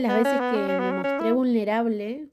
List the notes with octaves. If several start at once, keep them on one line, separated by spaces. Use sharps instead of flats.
B3
C#4
B3
C#4
C#4
B3
C#4
C#4
E4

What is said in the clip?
las veces que me mostré vulnerable